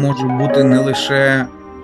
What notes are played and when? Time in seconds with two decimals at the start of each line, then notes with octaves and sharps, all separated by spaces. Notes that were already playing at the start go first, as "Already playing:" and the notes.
0.10 B5
0.20 G#5
0.29 F#5
0.40 D#5
0.49 B3 G#4 C#5
0.71 D#5
0.93 G#5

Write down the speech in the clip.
може бути не лише